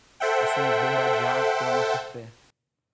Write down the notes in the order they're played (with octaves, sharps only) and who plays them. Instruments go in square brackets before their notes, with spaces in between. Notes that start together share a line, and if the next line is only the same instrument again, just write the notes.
[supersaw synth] A4 C5 E5 F#5 G5